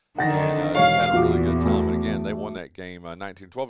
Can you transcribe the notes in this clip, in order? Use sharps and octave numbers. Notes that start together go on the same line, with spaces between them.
D3 D#3 F#5 A6 A#6
E1 C#5 F5 C#6
E2 A#2 F#4 D6
A3 F#4